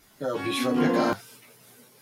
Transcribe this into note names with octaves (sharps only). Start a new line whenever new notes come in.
C#4 F#4
B3
F3 A#3 C5
C4 D4 D5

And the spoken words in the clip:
É, o bicho vai pegar.